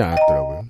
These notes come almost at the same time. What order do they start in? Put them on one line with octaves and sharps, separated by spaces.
G5 D#5 A#5